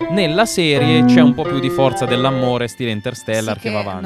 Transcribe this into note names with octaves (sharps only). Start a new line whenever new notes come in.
E4
B2 B3
F3
G3
F3 G#3